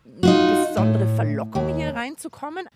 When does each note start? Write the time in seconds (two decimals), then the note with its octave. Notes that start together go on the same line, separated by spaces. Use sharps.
0.23 D#4 F4 F#4
0.77 A2
1.55 D#2